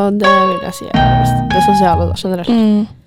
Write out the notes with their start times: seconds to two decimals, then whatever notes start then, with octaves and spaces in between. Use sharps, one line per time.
0.24 C#5 C#6
0.94 B1 E2 D#3 A3 B3 D#4 G5
1.50 E2 G#5
1.93 F2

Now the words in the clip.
det vil jeg si er det beste. Det sosiale, da, generelt.